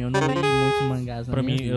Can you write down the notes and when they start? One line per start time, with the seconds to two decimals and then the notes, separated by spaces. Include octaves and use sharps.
0.14 G3
0.21 D#3
0.28 C4
0.35 F3
0.43 G#4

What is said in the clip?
Eu não li muitos mangás na Pra minha mim, vida.